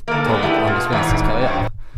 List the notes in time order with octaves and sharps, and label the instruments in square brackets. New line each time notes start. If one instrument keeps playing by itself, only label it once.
[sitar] D3 A#4 [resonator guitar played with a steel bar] A#3 A4
[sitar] G3 G#3 B3
[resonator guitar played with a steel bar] A3 E4 G4
[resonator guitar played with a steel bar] B2 [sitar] F4
[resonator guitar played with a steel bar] G#2 [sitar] D#3
[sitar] F#2 F3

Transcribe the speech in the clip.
tagit Anders Svenssons karriär